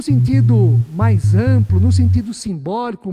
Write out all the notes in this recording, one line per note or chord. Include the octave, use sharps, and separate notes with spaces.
B2
A#2
G#2
G#2
G#2
F#2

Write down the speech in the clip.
sentido mais amplo, no sentido simbólico,